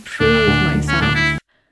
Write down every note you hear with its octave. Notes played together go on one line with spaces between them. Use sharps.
D2 D4
D2
D2
C#4
D2 D4
E4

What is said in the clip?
prove myself,